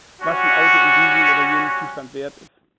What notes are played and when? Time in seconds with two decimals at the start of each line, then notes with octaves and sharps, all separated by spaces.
0.21 G3 C#4 F#4